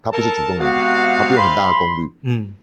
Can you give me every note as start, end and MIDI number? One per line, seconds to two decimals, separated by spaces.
0.12 0.55 69
0.12 0.55 70
0.12 0.55 81
0.59 1.84 48
0.59 1.35 56
0.59 1.35 59
0.59 1.35 66
0.59 1.84 77
1.37 1.99 83
1.37 1.99 84